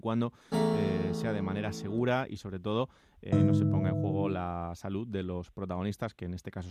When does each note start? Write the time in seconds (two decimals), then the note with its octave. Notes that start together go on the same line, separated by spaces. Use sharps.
0.52 A1 E2 A3 A#5
3.32 G#2 D3 D#3 D#4 B4 E5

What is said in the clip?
cuando eh, sea de manera segura y sobre todo eh, no se ponga en juego la salud de los protagonistas, que en este caso